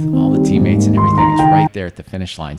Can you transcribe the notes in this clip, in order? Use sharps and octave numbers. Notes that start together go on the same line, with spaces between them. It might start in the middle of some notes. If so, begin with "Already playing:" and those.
Already playing: D#3
C4
G3
G#2
A#3
D#3 C6
D#4 A#5
D#3 G5